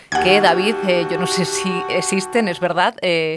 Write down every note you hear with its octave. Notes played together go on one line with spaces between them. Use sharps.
D#2 F#4 G4 F#5 G#6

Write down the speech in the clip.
que, David, yo no sé si existen, es verdad,